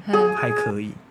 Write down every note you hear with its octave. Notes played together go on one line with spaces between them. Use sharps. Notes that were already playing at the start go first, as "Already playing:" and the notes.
G#4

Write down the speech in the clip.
嗯、还可以。